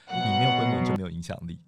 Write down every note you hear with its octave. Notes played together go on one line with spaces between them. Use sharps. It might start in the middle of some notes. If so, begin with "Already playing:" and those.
B2 F#3 F#5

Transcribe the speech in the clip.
你没有规模，你就没有影响力。